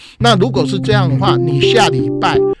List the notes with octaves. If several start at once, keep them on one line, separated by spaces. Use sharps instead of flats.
C3
C4
C3
F4
G4
D4
G4